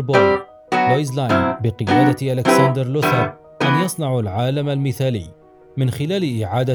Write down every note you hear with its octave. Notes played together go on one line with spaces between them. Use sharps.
G3 C4 G4 D5
F#3 B3 F#4
B2 F#3 C4 E4
F#3 B3 D4 F#4
F#3 C4 E4 G4 B4
E2 D3 G3 B3
E3 B3 F#4 B4